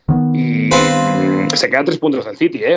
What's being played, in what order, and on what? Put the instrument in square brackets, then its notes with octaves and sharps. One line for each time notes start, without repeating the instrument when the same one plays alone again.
[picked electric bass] D#3 B3
[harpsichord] C4 F4 B4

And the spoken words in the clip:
y mm, se quedan tres puntos del City, ¿eh?